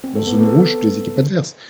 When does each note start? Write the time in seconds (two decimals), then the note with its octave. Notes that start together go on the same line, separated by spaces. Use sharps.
0.04 C4
0.15 A4
0.27 B3
0.38 A4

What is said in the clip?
en zone rouge des équipes adverses.